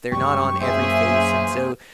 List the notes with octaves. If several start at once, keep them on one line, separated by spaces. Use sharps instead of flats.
F#2 G3 G#3 G4 C#6
F#2 A#3 C#4 G#4 C5 E5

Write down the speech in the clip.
They're not on every face, and Yeah. so